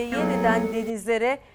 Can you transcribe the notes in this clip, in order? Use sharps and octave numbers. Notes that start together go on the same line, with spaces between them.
E2 F#3 A#3 A4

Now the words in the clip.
yeniden denizlere